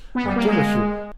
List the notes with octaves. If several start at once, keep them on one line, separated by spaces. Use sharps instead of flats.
B3
G3
A#3
G#3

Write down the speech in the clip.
啊，这个是